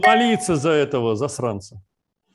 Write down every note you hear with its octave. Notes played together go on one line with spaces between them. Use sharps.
F#5 A#6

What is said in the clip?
Молиться за этого засранца.